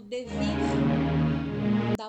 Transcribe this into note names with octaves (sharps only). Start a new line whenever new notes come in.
D#2 C#3 G#3 A#3 A#4
G#3 G#4
G3 G4
C#4
A#2 G#3